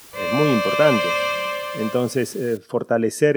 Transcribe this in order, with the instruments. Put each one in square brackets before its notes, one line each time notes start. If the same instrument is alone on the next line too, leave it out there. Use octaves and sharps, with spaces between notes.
[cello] C5 D5